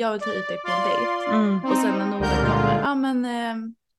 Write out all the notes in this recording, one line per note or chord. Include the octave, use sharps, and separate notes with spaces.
D5
F4 D5 C6
C4 D#4
C#2 D3 G3 A#4 G6
A#2 D3 G#3 F4